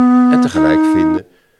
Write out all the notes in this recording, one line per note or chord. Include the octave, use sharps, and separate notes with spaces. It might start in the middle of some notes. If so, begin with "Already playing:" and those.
Already playing: B3
D#4